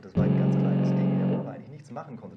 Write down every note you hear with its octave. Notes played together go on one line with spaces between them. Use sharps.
C#3 F#3 G#3